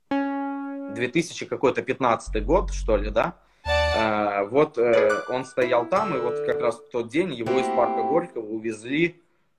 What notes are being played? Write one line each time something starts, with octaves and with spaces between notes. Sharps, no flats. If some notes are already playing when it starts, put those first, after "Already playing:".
C#4
F#1
D#2 D5 F#5 A5
G#4 B4 D5
D6 F#6
E4
D3 E6
A3 A#3 C4 E4 F#4 G4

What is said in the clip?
2000 какой-то 15 год, что ли, да? Э, вот э, он стоял там, и вот как раз в тот день его из парка Горького увезли